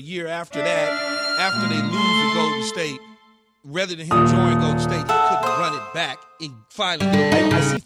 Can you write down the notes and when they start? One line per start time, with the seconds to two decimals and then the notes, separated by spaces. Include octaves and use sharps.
0.53 D4 E5
0.89 F6
1.52 A#2 G#3
1.94 A3 A4 C6
4.11 D#1 A#2 D#6
5.09 A4 E5 F#5
5.43 C5 D#6
7.00 G3
7.13 D3
7.32 D#4
7.51 C#3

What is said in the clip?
year after that, after they lose the Golden State, rather than him join Golden State, he couldn't run it back and finally get over the I, hump. I see.